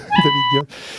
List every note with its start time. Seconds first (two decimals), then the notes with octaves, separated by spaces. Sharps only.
0.10 G#5
0.16 B5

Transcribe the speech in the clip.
David Diop.